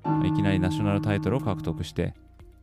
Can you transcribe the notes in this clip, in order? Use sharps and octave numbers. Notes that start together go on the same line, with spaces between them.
D#3 D4 A5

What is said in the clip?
いきなりナショナルタイトルを獲得して、